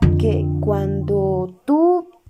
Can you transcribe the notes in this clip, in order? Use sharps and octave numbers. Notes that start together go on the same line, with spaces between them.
F2 D3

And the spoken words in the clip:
que cuando tú,